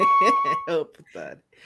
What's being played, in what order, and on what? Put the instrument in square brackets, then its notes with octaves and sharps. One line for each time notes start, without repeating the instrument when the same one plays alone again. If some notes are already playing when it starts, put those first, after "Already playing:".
Already playing: [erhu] C#6